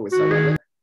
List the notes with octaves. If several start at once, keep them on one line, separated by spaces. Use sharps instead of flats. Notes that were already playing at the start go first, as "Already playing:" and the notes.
D#3 F#4
G#4